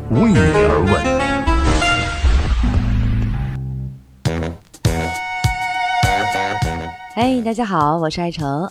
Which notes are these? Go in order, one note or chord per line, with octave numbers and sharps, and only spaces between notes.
A3
D#3
G#3
A2
F4
C4
C#4
E4
D#2
F5
A2 G3 A3 B3
C2
F#5 A#5